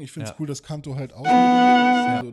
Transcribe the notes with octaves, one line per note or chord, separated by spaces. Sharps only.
B3 F#5